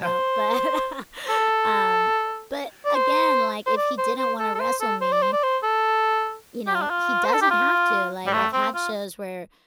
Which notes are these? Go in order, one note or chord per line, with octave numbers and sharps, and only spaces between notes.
C5
A4
D5
C5
C5
D5
C5
C5
A4
A4
C5
A4
C5
D5
C5
D5
C5
A4
G4
F4
D4
F4
C5
A4
G4
F4
G3
A3
C4
F4